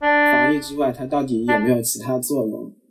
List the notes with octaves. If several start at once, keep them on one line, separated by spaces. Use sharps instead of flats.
D4
D4